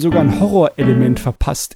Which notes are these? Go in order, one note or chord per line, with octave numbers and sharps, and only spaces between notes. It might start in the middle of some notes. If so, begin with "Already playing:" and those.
A2 G3 D4
B2 F#3 A3 C#4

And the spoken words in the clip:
sogar ein Horrorelement verpasst